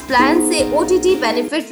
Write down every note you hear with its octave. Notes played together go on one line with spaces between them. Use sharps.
B3 D#4 G#4 C5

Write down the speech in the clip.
प्लान से ओ बेनिफिट